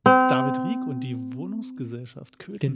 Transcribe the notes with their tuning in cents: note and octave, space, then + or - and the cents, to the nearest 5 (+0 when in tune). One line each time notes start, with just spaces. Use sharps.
C4 -30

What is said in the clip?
David Rieck und die Wohnungsgesellschaft Köthen.